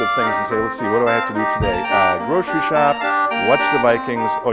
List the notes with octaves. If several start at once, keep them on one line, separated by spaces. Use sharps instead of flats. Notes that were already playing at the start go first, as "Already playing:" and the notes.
Already playing: D5 F5
D#4 G4
C4
D#4 G4
C4 F5 A5
D#4 G4
A#3 A#5
A5
G5 A#5
D4 G4
A#3
D4 G4
A#3 A5
A#5
D4 G4 F5 A5
A#3 G5 A#5
D4 G4
C4
D#4 G4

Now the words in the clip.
of things and say, let's see, what do I have to do today? Uh, grocery shop, watch the Vikings. Oh,